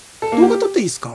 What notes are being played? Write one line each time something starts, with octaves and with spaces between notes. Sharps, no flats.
A4
A#3
G4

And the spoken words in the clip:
動画撮っていいですか？